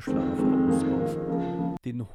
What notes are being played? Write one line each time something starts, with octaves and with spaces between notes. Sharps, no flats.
F2 D#3 G#3 C4
F2 D#3 G#3 C4
F2 D#3 A#3 D#4 G#4
F2 D#3 A#3 D#4 G#4
C#3 F3 A#3
C#3 F3 A#3